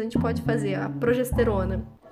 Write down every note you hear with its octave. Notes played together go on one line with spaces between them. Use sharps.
F2 E3 A#3 C4
C#3 D4
C#2 A2